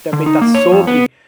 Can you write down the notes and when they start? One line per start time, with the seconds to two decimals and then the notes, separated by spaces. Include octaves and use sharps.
0.13 D3
0.26 D#4
0.41 A#3
0.54 C#5
0.72 F2
0.87 B3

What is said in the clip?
também está sobre